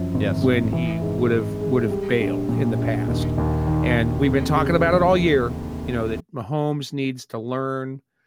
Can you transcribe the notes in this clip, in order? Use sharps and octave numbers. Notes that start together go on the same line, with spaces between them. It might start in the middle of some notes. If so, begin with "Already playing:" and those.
Already playing: F#2 F3
G#1
G#1
E3
G#2
G#3
G#3
G3
A#1
A#2
A#1
D#2
D#2
D#3
D#2
F2
C#3
E3